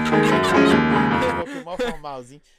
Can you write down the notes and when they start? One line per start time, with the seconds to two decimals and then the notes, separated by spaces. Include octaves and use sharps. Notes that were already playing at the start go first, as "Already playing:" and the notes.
Already playing: D#2
0.12 D#3 G#3
0.31 F#2
0.52 F3 G#3 C#4
0.72 D#2
0.91 C#3 G#3
1.11 F2